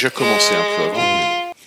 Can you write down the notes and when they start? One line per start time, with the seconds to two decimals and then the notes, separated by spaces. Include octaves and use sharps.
0.18 G#3
0.94 F4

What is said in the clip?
déjà commencé un peu avant, mais bon.